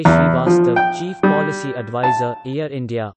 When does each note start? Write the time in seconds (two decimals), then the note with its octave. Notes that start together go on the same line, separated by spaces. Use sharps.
0.05 E2
0.47 F3
0.76 G5
1.23 G3
2.03 A5